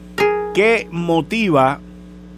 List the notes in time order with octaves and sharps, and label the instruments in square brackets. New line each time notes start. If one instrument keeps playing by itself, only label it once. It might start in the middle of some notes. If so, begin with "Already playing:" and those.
[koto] G#4 A#4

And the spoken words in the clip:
¿qué motiva